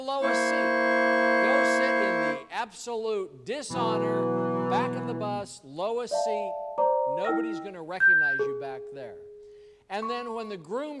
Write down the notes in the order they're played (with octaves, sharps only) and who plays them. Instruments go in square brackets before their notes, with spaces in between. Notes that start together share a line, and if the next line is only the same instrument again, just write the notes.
[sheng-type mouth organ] A#3 E4 C5 C#6
[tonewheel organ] B2 [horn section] E3 [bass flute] F#3 [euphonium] B3
[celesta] D5 E5 F5 A5
C5 D5 A#5 D6
E4 D#5 G5 E6 F6 A#6
G6
G#4
C#6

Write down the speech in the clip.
lowest seat. Go sit in the absolute dishonor, back of the bus, lowest seat. Nobody's going to recognize you back there. And then when the groom